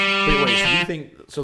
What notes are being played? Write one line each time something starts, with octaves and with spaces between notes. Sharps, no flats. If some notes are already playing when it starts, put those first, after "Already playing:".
Already playing: G3
G3
F3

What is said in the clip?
But wait. So you think so?